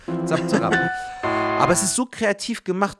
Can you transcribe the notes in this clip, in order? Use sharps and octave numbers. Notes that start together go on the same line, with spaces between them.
E3 F3 C4
F#5 F#6 A6
A2 F#4 D#5 C6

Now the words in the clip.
Zap, zap. Aber es ist so kreativ gemacht.